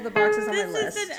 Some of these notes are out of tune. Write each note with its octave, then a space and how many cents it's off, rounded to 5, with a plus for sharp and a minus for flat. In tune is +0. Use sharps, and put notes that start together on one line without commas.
G#4 +30